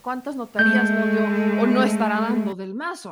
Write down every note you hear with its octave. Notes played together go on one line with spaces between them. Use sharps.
G#3 A3 G6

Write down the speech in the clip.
¿Cuántas notarías no dio o no estará dando del mazo?